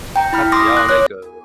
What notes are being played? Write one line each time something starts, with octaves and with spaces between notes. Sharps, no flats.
G5 A#5
E4 B5 F6
C6 D6 D#6 A#6
F#6
C#5 D6 F#6